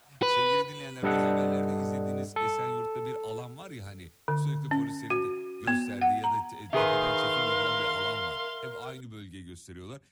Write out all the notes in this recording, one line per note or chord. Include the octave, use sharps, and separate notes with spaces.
B4
G2 G3 D4 A4 D#5 F#5
A4
D3
C#4
F#4
B3
F#5
A#5
D#3 G#4 A#4 B4 E5 F5 C6